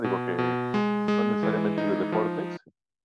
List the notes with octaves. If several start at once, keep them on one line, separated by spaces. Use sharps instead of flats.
B2
B2
G#3
G#3
E3
D#4
F3